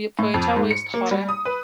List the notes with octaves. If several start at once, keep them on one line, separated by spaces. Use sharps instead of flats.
A2
F2
G#2
C#7
A#3
G3
D#6
B4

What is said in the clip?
twoje ciało jest chore,